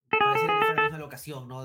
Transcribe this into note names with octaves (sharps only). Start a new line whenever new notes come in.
A4
G#4
A4
G#4
A4
A4